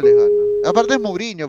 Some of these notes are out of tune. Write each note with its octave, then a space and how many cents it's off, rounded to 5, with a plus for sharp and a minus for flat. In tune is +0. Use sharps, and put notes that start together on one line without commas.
G#4 -10